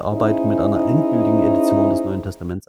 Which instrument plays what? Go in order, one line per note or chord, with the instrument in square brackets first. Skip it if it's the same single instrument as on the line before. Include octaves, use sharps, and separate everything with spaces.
[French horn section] C#4 D#4 E4 G#4 C5